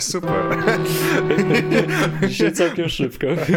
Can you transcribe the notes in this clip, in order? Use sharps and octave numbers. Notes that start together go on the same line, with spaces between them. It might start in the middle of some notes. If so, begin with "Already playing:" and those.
E3 G4 C5
D#2 F#4